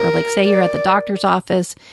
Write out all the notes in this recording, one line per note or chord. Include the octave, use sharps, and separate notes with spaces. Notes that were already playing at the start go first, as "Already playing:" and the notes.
Already playing: A#4
D5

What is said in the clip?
Or like say you're at the doctor's office